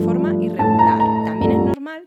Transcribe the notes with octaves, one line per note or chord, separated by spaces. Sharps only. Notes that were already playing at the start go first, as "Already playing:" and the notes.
Already playing: G2 F3 A3
A2 A3 A5
A#5
A#5
C2 A#2 A3